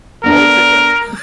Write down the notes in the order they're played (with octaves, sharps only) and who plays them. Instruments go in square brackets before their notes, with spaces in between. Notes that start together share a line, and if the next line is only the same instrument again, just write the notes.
[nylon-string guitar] B3 D4 A4 [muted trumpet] A#4